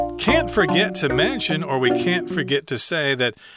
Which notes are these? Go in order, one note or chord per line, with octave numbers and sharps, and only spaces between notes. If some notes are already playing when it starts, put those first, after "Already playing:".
Already playing: A#1 D4 F4
A#1 D4 F4
F#4
F#3 D4 F4
B1 D#4 F#4
F#3
F#4
B2 D4 F4
F#3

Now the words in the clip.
can't forget to mention or we can't forget to say that